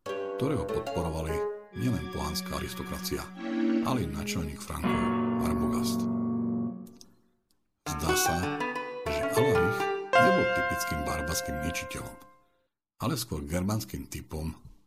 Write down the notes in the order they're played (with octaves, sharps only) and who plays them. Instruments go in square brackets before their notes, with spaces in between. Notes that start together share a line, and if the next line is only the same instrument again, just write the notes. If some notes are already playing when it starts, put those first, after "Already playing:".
[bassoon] G2 [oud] C#4 G4
[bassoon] A2 [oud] A3
[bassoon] C#4 [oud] F5
[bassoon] G#3
[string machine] F#3 D6 G#6
A#3 C#4 D4 E4 C#5 G5
G#3
[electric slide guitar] F#2 A#2 F#3
[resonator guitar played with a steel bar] D3
F#4
G5
D3
B3
B4
A3
C#4
A4
G3
G4
[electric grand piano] C5 F5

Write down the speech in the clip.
ktorého podporovali nielen pohánska aristokracia, ale i načelník Frankov Arbogast. Zdá sa, že Alarich nebol typickým barbarským ničiteľom, ale skôr germánskym typom,